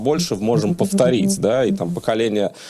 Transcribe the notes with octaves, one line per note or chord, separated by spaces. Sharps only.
F3
D#3
F3
G3
G3
F3
G3
G3
F3